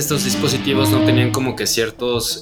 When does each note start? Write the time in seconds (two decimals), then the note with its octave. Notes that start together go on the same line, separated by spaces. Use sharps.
0.11 G2
0.31 G#2 D4
0.53 G2
0.73 G#2 D#4
0.94 A2